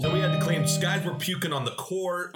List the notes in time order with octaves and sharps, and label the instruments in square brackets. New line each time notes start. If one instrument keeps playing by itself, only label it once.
[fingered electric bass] D#3 [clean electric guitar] G3 D#5